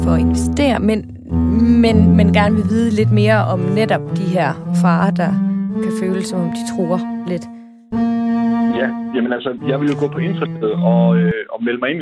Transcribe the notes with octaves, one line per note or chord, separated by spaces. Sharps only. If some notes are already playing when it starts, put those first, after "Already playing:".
Already playing: E2
E2
F2
G2
A#2
D3
E3
F3
G3
A3
A#3
A#3
D3
E3
F3